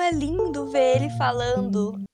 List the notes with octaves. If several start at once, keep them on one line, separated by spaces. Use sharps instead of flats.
G#1
A4
F5
A#2
G1
G3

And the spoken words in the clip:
é lindo ver ele falando